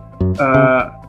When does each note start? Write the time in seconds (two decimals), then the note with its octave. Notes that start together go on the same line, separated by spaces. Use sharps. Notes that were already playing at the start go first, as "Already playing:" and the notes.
0.20 F#2
0.54 C#3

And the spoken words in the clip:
eh,